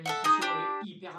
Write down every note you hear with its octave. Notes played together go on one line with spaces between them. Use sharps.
A4 E5 F#5
D#4 G#4 D#6
D4 G4